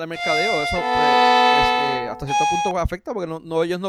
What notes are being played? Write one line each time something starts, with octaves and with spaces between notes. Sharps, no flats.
F5
B3 A4
G#5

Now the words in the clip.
la mercadeo, eso eh, es, eh, hasta cierto punto afecta porque no, no, ellos no